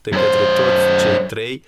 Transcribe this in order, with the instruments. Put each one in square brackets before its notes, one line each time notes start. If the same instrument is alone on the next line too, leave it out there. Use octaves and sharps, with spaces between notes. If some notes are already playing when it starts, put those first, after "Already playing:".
[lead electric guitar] F#2 C5